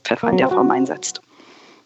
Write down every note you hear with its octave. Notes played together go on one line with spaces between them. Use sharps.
A#3
F#3
C4
F#4